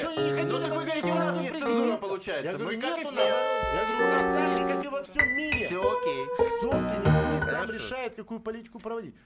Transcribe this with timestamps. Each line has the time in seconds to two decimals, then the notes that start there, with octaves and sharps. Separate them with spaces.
0.17 C#3
1.03 F3
1.66 A#3
3.18 A4 C5 D#5 G7
3.99 F#3 C#4 G4 A#4 A6
5.19 B6
5.52 D#7
5.82 B4
6.39 A#4
6.71 B1
7.05 D#2
7.42 F#6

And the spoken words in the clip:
Что они не хотели Ну так вы говорите, у нас есть президента? цензура, получается. Я говорю, нет у нас. Я говорю, у нас так же, как и во всем мире. Все окей. Собственник СМИ сам Хорошо. решает, какую политику проводить.